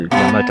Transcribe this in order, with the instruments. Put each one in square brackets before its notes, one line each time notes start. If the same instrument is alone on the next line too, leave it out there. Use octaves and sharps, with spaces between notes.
[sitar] B2 [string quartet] B3